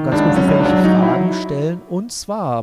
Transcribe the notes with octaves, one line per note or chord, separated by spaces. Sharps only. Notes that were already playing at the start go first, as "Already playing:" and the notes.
Already playing: D#3
C#2 D4
F#3
C#4
C#2
D4
F#3
F#3 D#4
F#3 E4